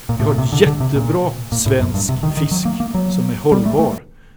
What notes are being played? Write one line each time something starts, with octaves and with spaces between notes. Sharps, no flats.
A#2
A2
A#2
C3
D3
D3
C3
A#2
A#2
A2
F#2
G2
C3
D#3
D#3
F#3
A#3
A#3
F#3
G3
A3
A3